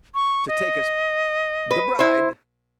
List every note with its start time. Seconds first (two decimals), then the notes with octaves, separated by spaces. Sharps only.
0.15 C#6
0.48 D#5
1.71 B4
1.99 E4 C5